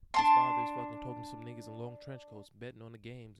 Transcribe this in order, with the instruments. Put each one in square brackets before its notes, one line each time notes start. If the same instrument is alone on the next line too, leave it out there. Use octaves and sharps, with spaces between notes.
[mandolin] D4 A5 C6